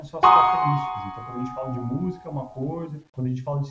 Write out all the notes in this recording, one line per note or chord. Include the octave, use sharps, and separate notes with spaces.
F#5 G#5 A#5 C6 C#6 D#6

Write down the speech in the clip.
as suas características. Então, quando a gente fala de música é uma coisa, quando a gente fala de